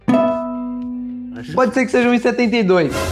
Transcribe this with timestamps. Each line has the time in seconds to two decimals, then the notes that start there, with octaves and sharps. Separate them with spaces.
0.09 B3 E5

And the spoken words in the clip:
Acho Pode ser que seja 1,72.